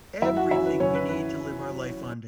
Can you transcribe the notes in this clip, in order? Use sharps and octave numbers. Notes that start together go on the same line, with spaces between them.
F#2 E4 E5
F#4 F#5
E3 C#4 E4 E5
B4
F#2 C#4 C#5
B4
E3 B4